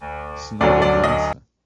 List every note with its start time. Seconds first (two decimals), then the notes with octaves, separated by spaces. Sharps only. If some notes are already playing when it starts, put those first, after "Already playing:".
Already playing: D2
0.61 D2 D3 F#3 D5
0.82 D5
1.04 D#5